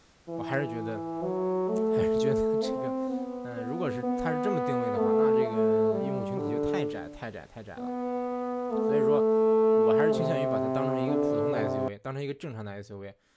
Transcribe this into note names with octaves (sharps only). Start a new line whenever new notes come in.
E3
F#3
A3
C4
B3
B3
B3
A3
A3
G3
D3
B3
A3
C3
D3
C3